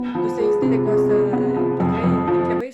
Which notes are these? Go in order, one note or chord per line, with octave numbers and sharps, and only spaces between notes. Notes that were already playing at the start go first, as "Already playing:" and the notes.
Already playing: B3
F3
G#3
C3
G#3
G#3
B3
F3
F2
F2
F3